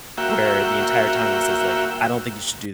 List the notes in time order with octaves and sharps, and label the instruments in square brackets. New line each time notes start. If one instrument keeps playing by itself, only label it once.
[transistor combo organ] A#3 F#4 E5 G5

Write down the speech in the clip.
where the entire time he says like I don't think you should do